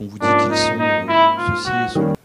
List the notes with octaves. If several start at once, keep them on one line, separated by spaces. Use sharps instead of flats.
G#2 F3 A#3 C#4 D4
D#4
D#4
E4
F4
F#4
D#3 G3 A#3 C#4